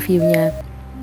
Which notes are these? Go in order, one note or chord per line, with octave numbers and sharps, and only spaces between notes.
D#5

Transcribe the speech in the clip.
viewnya.